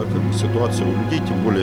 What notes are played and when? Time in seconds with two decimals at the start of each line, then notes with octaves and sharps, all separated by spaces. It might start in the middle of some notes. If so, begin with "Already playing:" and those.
Already playing: G#2 F#3 B3 F4
0.10 G#5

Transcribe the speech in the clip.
uh-huh. как бы ситуация у людей, тем более